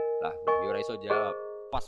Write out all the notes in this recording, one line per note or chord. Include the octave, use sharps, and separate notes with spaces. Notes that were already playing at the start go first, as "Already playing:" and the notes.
Already playing: A#4 D#5 G#5
A#4 D#5 G#5 C#6
G#4 C5 D#5 A#5 C#6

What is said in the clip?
lahum. Yo ora iso jawab. Pas